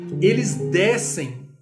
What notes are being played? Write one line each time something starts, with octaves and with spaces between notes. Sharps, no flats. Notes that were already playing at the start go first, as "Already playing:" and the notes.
Already playing: F3 F4
D3
C4
G#4